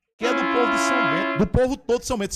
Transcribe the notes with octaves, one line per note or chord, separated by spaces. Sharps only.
C#4 E4 F4